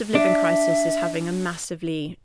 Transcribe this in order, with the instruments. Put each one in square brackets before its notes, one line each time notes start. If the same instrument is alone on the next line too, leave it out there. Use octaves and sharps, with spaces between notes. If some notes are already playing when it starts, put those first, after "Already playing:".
[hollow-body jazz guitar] D4 [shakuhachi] E5